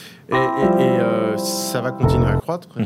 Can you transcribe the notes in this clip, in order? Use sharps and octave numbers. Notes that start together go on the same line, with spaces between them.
C4 E4 D6 A#6
F3 G3 E5
F1 A4 A#5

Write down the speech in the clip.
et, et, ça va continuer à croître, mhm.